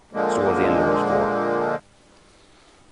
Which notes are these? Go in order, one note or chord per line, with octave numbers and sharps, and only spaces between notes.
A#2 D3 F3 G#3 A#3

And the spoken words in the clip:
It's towards the end of verse 4.